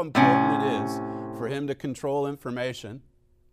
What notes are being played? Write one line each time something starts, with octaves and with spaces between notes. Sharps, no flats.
A2 C3 C#4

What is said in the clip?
important it is for him to control information.